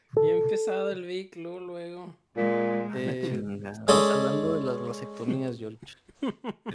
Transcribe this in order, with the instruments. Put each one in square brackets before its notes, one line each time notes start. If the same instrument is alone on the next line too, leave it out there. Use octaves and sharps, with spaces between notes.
[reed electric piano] A4
[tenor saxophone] A#2 [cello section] G#3
[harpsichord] G#3 C#4 A4 D5 D#5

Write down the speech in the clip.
bien pesado el Vic luego. Eh, estamos hablando de las vasectomías, George. De